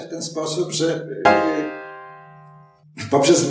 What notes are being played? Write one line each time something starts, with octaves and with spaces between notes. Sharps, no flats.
D#4 G4 C5 F5 G#5 C6